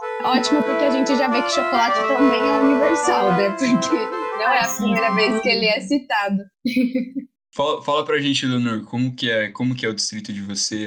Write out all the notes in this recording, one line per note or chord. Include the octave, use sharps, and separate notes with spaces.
A4 B4
A4
A3
E4
A4
D4
F4 D5
F4 E5
G4 F5
D5
A3
E5
A3 B4
A3 B4
A4
D4 B4
D4 B4
B3 D5
C5
F4 B4
E4 C5
C4
C5
A4 B4
A4 C5
B4
G4 C5
C4 C5
C4
G4 C6
A3 B5
G5